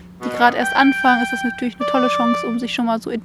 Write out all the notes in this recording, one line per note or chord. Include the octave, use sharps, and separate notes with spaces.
B2
G5
D5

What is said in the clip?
die gerade erst anfangen, ist das natürlich eine tolle Chance, um sich schon mal so